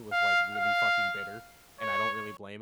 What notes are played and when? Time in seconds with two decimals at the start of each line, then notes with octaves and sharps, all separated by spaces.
0.12 F5
0.55 F5
1.80 C#5